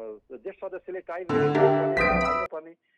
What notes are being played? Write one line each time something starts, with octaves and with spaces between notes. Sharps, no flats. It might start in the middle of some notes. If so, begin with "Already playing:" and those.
A2 D3
D4 G4 A#4 E5 F5
B1 C4 B4 E5 D#6 B6 D7
B5 E6